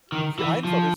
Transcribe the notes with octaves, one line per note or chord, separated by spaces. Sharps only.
D#3
E3
F3